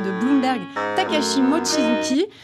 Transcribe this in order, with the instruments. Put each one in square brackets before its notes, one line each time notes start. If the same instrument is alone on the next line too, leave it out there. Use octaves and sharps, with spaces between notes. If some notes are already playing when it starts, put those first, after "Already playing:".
Already playing: [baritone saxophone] A2
[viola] C#4
[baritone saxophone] G#2
[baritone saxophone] F#2 [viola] A3
[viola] B3
D#4